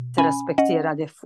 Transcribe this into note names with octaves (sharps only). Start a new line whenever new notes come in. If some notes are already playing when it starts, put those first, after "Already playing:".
Already playing: B2
C#4 G#5 B5
C#4 D#5 F#5